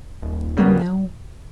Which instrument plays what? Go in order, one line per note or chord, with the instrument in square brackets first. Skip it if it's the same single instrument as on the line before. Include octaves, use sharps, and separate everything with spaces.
[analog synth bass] D#1
[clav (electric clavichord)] C#3 A#3 B3 [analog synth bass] G3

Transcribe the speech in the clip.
e não